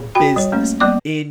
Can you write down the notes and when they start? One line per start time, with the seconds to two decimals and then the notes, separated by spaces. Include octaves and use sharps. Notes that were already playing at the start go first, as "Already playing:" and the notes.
0.15 F#4 G5 B5
0.36 G3 C#5
0.52 A3 A#3 C#4
0.80 G3 A#3 B3 D5 D6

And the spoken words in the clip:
business, in